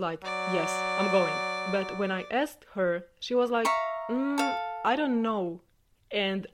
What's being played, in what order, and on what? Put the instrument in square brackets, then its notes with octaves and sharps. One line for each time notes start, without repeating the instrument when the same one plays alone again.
[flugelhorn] F#3 [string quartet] D5
[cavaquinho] E5 F5 A#5 C#6
A4 F5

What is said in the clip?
like, yes, I'm going. But when I asked her, she was like, mm, I don't know. And